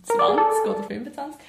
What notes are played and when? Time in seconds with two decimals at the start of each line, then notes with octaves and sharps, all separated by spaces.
0.10 A#4
0.19 D5
0.28 G#4
0.38 A4